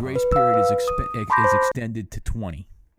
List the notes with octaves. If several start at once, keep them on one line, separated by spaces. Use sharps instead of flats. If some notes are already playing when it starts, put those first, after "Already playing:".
B4
F5 E6
B4
D#6
A5 B5 C6 D6 G6 A#6
C5